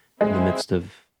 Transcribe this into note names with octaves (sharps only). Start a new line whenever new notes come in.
G#3 C4 E4 C5 E5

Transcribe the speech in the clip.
in the midst of